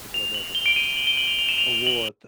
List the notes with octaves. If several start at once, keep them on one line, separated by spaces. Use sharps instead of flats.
F7
F#7
G7
D7
D#7
F7
F#7
G7
F#7
F7
F7
E7
F7
F7
F#7